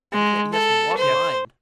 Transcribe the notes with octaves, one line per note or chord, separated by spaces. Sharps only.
G#3
A4
C5